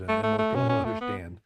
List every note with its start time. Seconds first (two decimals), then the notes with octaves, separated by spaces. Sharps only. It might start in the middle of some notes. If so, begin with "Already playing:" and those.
0.08 A3
0.23 A3
0.38 A3
0.55 C#4
0.69 C#4
0.84 A3
1.01 B3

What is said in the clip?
and, and most people Uh-huh. understand.